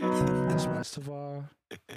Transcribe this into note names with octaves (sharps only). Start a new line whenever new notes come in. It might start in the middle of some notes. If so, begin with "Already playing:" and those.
Already playing: F#3 B3 D#4
C#3
E3
D#3